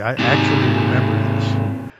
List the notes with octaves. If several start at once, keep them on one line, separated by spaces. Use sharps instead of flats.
G#2 C3